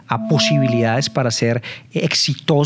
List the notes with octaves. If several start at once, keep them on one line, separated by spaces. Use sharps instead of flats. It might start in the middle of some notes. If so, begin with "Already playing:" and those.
A3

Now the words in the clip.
posibilidades para ser exitosos